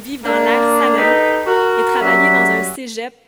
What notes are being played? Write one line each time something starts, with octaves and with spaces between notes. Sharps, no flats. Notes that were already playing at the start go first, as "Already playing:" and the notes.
A#3 D4
D#4 G4 A4 B4 D#5
F#4 A#4
F#2 F#3 G3 C#4 F#4 E5